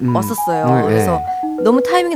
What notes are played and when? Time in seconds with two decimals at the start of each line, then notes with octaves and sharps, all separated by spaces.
0.08 B5
0.23 B5
0.38 G#5
0.53 F#5
0.69 F#5
0.83 A4
0.98 F#5
1.13 F#5
1.27 F#5
1.43 D#4
1.58 B4
1.73 B4
1.89 B4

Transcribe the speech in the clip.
음. 왔었어요. 네, 그래서 네. 너무 타이밍이